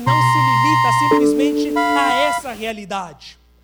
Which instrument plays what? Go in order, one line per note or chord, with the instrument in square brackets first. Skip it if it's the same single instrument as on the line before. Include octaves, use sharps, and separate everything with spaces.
[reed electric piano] B2 [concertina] A#5 C6
[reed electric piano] D4 A4
[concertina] F5 B5